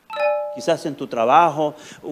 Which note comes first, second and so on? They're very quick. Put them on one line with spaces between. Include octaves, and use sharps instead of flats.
A5 E6 D5 G#5